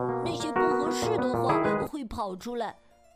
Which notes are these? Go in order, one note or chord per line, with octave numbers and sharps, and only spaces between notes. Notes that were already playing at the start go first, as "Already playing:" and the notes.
Already playing: B2
A#3
A#2
A#3
B3 F#4 A#4
B3
B3
A#2
B3
A#2
D#3 E4 G#4
G#3 G#4 B4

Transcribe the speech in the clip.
那些不合适的话会跑出来，